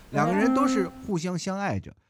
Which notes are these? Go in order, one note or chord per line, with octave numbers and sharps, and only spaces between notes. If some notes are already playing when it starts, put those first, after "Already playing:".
G#3
A#3
D4
C4